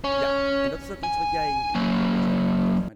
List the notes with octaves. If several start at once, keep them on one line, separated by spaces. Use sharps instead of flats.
C#4
G#5
F#3 A#3